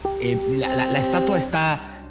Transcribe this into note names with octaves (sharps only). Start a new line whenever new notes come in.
G4
C4